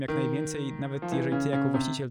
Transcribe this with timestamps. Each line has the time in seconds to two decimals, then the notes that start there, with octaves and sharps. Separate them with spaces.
0.08 D#3
1.02 F3
1.12 E3
1.32 C#3
1.53 C#3
1.74 C3